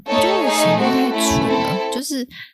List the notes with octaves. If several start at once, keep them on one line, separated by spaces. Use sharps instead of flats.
A3 D#4 A4 C#5
A3 D#4 G#4
C4 F#4 A4
A3 C#4 E4
C4 E4 A4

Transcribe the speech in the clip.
我觉得我以前就是太蠢了，嗯、就是